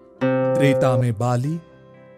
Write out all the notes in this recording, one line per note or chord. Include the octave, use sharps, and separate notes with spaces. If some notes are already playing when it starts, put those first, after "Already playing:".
C3